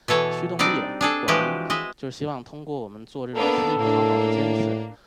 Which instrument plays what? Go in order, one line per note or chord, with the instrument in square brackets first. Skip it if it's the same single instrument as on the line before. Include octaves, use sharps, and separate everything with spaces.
[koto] B2 E3 A4 C#5
G3 C4 D4 D#4 D5
D4 G#4 A4
E3 F3 G#3 F#4 G4
G#3 D#5 E5
[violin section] A#3 B3 D4 [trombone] A4
[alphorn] A2 [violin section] A#3 D4